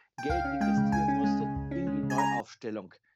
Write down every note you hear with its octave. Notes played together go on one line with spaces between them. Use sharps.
G5
C#2 F5
C#4
G#3 G5
C#3
C#2 G#5
C#4
G#3
C#3
C#2
C#4
G#3
C#3
G#5
A#5